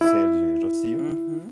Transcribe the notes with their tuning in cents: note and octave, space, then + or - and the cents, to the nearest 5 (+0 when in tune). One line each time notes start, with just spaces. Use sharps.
E4 +15